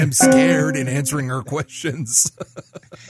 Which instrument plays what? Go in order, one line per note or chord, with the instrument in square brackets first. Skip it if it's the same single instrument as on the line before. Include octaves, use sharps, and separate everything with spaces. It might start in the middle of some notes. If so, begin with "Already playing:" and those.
[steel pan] C4 F#5